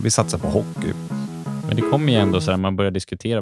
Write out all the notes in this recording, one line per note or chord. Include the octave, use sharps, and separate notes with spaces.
E2
C#3 G#3
E2
C#3 G#3
E2
C#3 G#3
E2
C#3 G#3
D#3
A3 E4 G#4
D#3
A3 E4 G#4
D#3